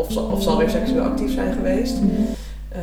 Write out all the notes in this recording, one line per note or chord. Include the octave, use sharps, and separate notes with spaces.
A3
G3
A3
A#3
C4
D4
C4
A#3
C4
A#3
G3
A3